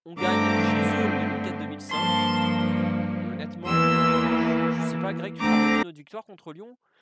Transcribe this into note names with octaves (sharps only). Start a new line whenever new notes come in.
G2 D3 A3 C4 A#5 D6
G2 F3 A#3 A5 C6
E2 E3 A#3 C6 E6
D2 D3 A3 C4 A#5 D6